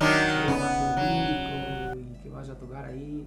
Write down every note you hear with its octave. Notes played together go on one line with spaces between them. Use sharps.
D#3 F#3 D4
C#3 B3
F#3